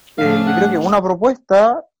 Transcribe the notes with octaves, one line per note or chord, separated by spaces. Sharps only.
A2 F3 A3 D4 G#4 F5
F#5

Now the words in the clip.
eh, yo creo que una propuesta